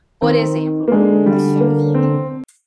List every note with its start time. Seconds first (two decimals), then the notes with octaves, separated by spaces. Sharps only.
0.22 D#3 C4
0.88 A#3
0.92 D3 G#3
1.26 G3
1.61 A#3
1.94 C4